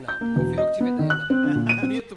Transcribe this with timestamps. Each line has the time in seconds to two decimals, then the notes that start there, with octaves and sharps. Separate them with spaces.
0.08 G6
0.21 A#3
0.36 E1
0.58 D#5
0.80 B3
0.99 D#3
1.10 F#6
1.30 C4
1.44 D3
1.55 A#2
1.69 D#7
1.82 C4